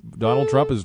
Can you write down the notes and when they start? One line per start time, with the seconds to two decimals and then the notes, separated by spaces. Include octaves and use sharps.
0.22 A4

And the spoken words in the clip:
Donald Trump is